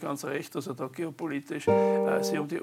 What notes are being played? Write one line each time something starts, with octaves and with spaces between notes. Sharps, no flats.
G3 A#4